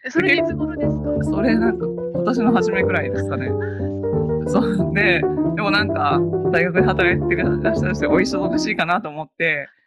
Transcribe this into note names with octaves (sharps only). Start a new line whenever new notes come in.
D3
F4
E4
D2
D#4
D4
D2 D#4
D4
D2
D#4
E4
F3 D#4
F4
F#4
F3 A#4
B4
F3 C5
A#4
F3 A#4
A4
B4
G2 A#4
B4
G2
G2 G#4
G2
A#4
D#2 A4
A#4
D3 B4
A#4
D#2 E4
F4
D3
F#4
D#4
E3 E4
D#4
G2
E4
E3 F4
F#4
E3 F#4
G4
D2 F#4
F4
D2
F4
E4
D2 F4
E4
D2
D4
C2 D#4
D4
F3 E4
D#4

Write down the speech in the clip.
それいつ頃ですか？それなんか今年の初めぐらいですかね。そうで、でもなんか大学で働いてらっしゃる人お忙しいかなと思って、